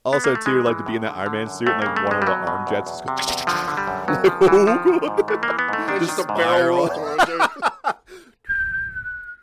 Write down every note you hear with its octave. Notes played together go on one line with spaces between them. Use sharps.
B3
A#3
A3
E3 G#3
E3
A2
D3
D3
F#2
F2 A3
C#3 A#3
A3
F2 G#3
G3
B2 F#3
B2
E2
E2
C3
E2
D3 F3
D3
G3
F#2
F2 F#3
C#3 F3
F2 E3
D#3 F3
D#3
G#2
E3 A3
A#3
E3
B3
G#2 A3
D#3 D4
D#3
G#2
B2
B2
E2